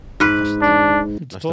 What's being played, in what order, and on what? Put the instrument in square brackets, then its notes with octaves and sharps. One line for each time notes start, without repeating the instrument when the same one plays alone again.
[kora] G#2 B4
[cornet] D4